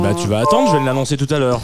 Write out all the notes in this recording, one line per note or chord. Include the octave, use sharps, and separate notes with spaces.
A4 D5 A5 C6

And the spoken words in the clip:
Bah tu vas attendre, je vais l'annoncer tout à l'heure.